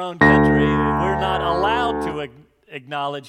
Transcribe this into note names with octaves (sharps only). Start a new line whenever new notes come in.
D2 A#6